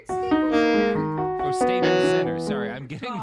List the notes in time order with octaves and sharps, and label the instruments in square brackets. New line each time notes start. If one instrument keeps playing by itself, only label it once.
[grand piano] F#4
D#4
[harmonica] A#3 [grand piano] D#4
[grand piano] G#3
D#3
F#4
F#4
B3
[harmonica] D#3 F#3 [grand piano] E3
[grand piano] E3
B3
G#3